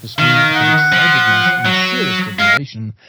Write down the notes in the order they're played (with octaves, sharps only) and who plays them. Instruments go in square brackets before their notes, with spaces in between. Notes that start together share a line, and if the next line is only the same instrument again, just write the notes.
[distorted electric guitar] D#3 [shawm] F5
[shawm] F#5
[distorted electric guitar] F3
F#3
[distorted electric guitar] G#3 [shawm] F5